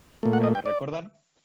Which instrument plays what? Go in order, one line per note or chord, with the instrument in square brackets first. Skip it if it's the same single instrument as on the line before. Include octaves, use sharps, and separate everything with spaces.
[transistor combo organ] A#2 A3
F#5
D#5
G5
D5